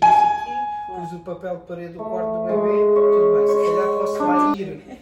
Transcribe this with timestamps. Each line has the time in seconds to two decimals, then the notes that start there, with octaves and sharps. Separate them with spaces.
0.02 G#5
1.99 A3
2.49 G#3
2.96 C#5
3.49 C#5
4.20 D4